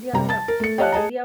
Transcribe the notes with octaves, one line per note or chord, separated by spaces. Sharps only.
C3 G3 A#5
A5 A6
A#4
A3 C#7
G4 C#5 D#5 F5 A5 F#6
G#4 D#5 A5 A#5